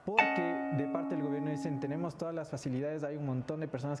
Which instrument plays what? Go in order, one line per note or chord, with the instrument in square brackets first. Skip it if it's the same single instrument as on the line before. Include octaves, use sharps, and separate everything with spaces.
[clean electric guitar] C#4 D#5 F#5 A5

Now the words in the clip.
Porque de parte del gobierno dicen, tenemos todas las facilidades, hay un montón de personas